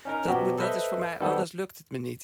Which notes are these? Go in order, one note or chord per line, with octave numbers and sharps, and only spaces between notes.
C#4 D#4 A#4
B2 F3 F#3 B3 F#4 G4
A4 B4 C5 D#5 E5
D#3 G3 B3 A4 C5